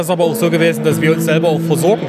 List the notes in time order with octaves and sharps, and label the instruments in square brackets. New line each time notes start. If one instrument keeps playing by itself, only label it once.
[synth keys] A3 A#4
[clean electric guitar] E3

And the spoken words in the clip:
ist es aber auch so gewesen, dass wir uns selber auch versorgen